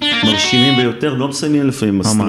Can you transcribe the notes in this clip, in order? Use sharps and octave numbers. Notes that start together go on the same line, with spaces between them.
D4
A#3
D4
D#4
F#4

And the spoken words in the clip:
מרשימים ביותר לא מסיימים לפעמים מסלול.